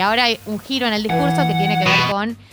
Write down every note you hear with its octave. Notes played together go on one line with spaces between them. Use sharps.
E3 F#5
B2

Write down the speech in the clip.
ahora hay un giro en el discurso que tiene que ver con,